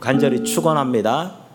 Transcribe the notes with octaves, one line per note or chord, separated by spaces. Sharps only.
A#3 A4